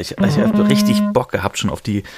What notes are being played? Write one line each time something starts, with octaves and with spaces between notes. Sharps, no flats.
G3
D3
G#3
A3
G#3